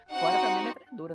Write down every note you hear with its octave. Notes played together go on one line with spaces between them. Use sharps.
C4 D#4 F#4 F#5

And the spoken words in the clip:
Fora também a metralhadora,